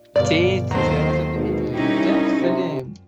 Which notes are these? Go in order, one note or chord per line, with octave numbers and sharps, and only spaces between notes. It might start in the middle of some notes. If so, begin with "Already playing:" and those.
G1 B2 D5 F5
D#2 D#3 F#3 B3 C4 F4 A4 C5
G#1 B2
C2 C#4 D#4 E4 G4
C3